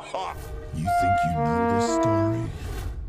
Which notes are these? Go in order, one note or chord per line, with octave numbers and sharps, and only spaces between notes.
F5
A#3
E4